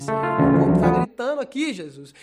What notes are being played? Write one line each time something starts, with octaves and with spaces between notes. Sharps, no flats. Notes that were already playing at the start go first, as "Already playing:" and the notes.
Already playing: C#3
A3
F4
D2 C#3
D2 F3
D2 F#3
F3 B3